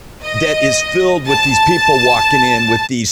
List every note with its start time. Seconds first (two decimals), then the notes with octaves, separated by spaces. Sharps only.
0.22 D#5
1.28 A5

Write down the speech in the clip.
that is filled with these people walking in with these